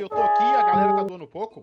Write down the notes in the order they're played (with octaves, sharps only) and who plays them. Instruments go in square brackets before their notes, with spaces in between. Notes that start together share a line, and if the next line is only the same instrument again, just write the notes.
[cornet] G#4 [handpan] D5 E5
[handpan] G3